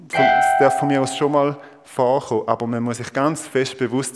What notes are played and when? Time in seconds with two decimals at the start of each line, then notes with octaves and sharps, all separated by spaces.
0.13 E5 F#5 G5 C7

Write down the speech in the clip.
es darf von mir aus schon mal vorkommen, aber man muss sich ganz fest bewusst